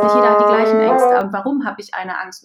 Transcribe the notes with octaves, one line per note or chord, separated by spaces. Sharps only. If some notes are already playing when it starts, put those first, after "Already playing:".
Already playing: G#3
A3
C4
B3